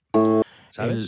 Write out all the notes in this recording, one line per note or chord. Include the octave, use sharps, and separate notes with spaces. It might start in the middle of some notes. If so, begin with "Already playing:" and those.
A2